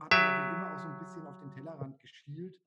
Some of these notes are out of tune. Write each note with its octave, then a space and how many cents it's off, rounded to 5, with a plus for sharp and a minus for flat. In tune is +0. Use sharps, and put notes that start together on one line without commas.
F#3 +0 G4 +30 E5 +25